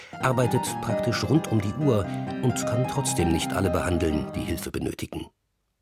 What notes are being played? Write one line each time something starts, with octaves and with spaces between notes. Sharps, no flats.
F5
A#2 G5
A#5
G3 D4 G#5
A#5
A#2 G#5
G3 D4 D#5
A#2 D5
C5
G3 D4 G#4
C5
A#2 D5
G3 D4 D#5
C3 F5
G3 C4 G5
C3 F5
D#5
G3 C4 D#5
G#5
C3 A#5
G#5
G3 C4 G5
G#5
C3 F5
G3 C4 D#5
G#2
D#3 G3
G#2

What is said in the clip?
arbeitet praktisch rund um die Uhr und kann trotzdem nicht alle behandeln, die Hilfe benötigen.